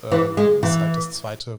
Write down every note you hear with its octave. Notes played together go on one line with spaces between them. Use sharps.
E3
G#3
E3